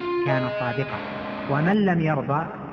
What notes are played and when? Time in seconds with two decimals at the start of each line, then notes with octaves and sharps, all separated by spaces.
0.01 F4
0.27 G#4 D#5
0.90 D3 G#3